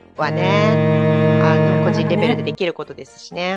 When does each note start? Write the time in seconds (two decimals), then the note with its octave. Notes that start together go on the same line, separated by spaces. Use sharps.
0.21 A2 D#3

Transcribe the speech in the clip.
はね、あのなかなかね個人レベルでできることですしね。